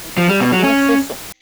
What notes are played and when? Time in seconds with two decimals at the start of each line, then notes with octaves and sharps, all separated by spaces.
0.17 F3
0.29 G3
0.40 B2
0.52 F#3
0.63 C#4